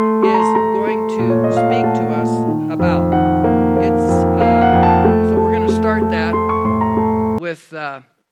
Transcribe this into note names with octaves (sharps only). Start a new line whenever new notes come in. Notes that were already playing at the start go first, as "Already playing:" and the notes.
Already playing: A3 C6
A3 C#6
A#5
C6
A3 A#5
A3
A#2
C#5
D#5
A#2
F5
F#5
A3 A5
A#2
D#3
F2
D#3 F#5
A#3
A#3
F2
A#3 F5
F#5
F2
A5
A3
A3
A3
A3
A3 C6
C#6
A2 C6
A#5
A3